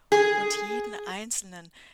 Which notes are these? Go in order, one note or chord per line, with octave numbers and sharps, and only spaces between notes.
G#4